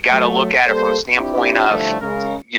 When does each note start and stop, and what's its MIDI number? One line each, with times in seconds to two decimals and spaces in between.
0.10 0.50 54
0.10 0.50 57
0.67 0.97 55
0.67 0.97 58
0.67 0.97 69
0.67 0.97 72
1.17 1.66 60
1.17 1.66 62
1.17 1.66 64
1.17 1.66 65
1.17 1.66 67
1.69 1.96 45
1.69 1.96 50
1.69 1.96 53
1.69 1.96 55
1.69 1.96 57
2.01 2.35 49
2.01 2.35 56
2.01 2.35 70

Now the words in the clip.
got to look at it from a standpoint of, you